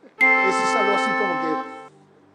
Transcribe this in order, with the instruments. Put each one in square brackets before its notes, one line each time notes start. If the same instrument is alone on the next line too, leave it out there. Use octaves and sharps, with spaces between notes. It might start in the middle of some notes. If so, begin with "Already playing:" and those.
[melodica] C4 [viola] A4 [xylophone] C7